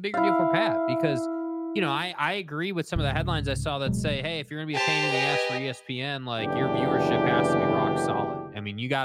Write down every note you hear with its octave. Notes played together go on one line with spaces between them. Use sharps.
E4 F5
C2 G#2 C#3
D1 B2 F#3 G#3
G4 C5 A5
B4 D#5 G#5
F#1 B2 D3 E3 D4 G4